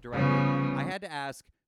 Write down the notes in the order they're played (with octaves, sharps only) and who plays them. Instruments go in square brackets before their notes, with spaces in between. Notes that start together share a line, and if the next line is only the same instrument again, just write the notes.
[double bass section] C#3 [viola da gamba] F3 G3 B3